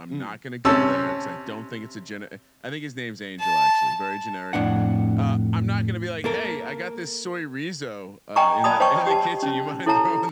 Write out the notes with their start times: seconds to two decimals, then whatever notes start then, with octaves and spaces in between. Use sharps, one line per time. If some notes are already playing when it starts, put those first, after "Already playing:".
0.65 C3 C#4 A5 E6
3.39 A5
4.53 F2 A2 D4 F#5
6.24 A#3 A4 A#4
8.36 D#5 G5 G#5 A#5 C#6
8.64 D5 A5 B5 D#6
8.80 C5 C#5 D#5 G5 A5 C#6
9.07 G4 D#5 A5
9.43 C#4
9.86 E4 A4 C#5 A5 A#5